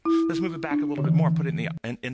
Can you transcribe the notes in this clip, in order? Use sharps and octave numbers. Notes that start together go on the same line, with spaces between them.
E4
D4
D3
E3